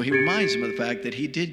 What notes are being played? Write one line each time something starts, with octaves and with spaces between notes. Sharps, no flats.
G4 G#6 A6 C#7 D7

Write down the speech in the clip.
he reminds them of the fact that he did